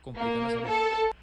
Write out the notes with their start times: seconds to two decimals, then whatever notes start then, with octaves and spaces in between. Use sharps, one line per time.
0.17 A#3
0.68 A4